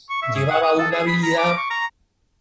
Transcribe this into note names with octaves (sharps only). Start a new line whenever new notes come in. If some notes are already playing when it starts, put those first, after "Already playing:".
C#6
E5
G#4
F#5
D#6
A4
G#4
B5
A#5
D6
C#6
A#5